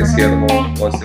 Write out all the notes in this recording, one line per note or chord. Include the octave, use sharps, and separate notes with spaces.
G#3
A#3
A3
C#4